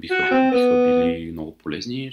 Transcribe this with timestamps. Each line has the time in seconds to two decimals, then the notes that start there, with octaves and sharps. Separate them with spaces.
0.10 F#4
0.31 C4
0.52 B3